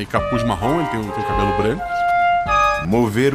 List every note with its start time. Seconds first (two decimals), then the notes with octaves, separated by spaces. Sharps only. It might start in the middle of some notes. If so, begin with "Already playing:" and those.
0.15 D5 D#5
0.60 D#4 G4 F5 A#5 B5
1.08 G#4 A4 C5
1.79 F5
2.47 D5 G#5 D6 D#6